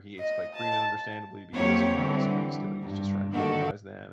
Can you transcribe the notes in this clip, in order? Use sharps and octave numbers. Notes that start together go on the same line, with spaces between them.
D#5
A5
F2 F#3 A#3 G4 C#5
D3 E3 G3 C4
G3
G2
D3 D#3 A#3 F#4 G4 A4